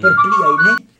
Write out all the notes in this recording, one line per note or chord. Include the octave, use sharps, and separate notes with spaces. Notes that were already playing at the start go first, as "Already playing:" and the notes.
F6
D6
C#6
C#6
F#6